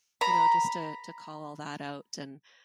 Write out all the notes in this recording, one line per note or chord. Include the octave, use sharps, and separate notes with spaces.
A#5 B5